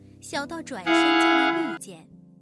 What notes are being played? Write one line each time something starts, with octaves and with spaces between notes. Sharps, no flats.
E4 G#4 F5 F#5